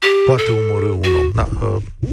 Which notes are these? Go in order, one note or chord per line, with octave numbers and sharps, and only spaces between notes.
G4
A4
F#4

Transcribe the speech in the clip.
poate omorâ un om. Da, uh,